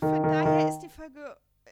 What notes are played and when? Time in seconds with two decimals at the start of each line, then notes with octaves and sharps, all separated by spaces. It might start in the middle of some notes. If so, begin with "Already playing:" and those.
0.02 D#3
0.24 D#3
0.45 D#3